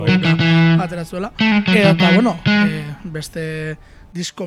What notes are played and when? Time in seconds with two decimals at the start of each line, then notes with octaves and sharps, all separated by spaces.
0.09 F#3
0.25 E3
0.40 E3
1.41 A3
1.52 G#3
1.68 F#3
1.84 E3
2.00 F#3
2.47 G#3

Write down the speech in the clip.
Bai. ura atera zuela. Edo eta, bueno, e, beste disko